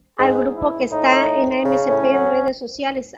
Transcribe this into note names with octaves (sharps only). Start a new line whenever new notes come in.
G#2 G#4
E4
A2 D#4
C#3 C#4
A2
F#3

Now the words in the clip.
al grupo que está en AMSP en redes sociales.